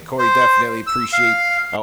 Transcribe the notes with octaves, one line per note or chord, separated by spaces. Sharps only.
C5
E6
F5